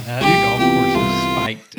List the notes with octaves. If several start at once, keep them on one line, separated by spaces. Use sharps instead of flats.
C2 G4
C3 E3 B3 F4 G4
C2 F4